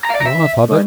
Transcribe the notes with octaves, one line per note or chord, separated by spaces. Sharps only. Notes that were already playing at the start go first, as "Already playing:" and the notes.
A#5
F5
D5
A#5
E5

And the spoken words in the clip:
Ja, ein Fahrwerk